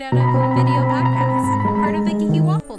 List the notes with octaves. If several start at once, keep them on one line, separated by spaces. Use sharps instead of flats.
B2 A#5
B5
A#5
C4 B5
A#5
B5
B2 A#5
B5
A#5
C4
B5
A#5
B2 B5
A#5
B5
C4 A#5
B5
A#5
G#2 B5
A#5
B5
G#3 A#5
B5
G#3 A#5
G#3
D#3